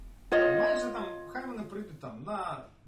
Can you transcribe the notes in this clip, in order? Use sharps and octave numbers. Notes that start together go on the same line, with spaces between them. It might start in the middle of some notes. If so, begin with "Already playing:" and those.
F4 C#5 D#5